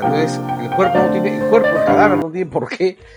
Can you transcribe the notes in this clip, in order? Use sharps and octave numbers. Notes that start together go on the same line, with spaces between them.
C3 F3 A#3 D4 G5
G5
G5
F5
D3 A3 C4 D5
C5
C5
D5
D#5
G2 D3 G3 F5